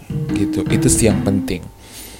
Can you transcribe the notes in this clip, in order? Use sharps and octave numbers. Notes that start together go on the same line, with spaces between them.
D#3
D#4
D#3 E4
D2
C4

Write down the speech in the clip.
gitu itu sih yang penting.